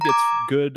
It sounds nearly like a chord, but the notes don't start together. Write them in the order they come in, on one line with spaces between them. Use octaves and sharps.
A#5 G#6 D6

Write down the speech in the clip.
gets good